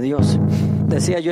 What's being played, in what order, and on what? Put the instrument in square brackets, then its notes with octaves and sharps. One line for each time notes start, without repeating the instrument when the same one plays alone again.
[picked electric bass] G2 B2 D#3 G#3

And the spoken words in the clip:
Dios. Decía yo